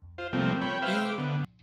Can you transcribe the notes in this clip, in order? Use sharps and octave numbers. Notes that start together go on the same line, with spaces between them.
F4 C5
C3 F3 G3 A3 A#3 C4
C#5 G5 B5
B4 C5 E5 F5 G5
D6
D3 B3